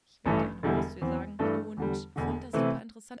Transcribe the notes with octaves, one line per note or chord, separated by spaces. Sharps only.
A1 G2 E3 A3
E1 E2 D3 G3 E4
E2 E3 C4
G2 E3 A3 D4 A4
E2 D3 G3
E1 E2 D3
C3 E3 A3 C4 E4